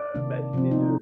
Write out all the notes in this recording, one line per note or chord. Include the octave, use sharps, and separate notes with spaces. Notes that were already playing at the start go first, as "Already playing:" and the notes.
Already playing: D5
C3 D#3 A#3 D4
C3 F3 C4
D#4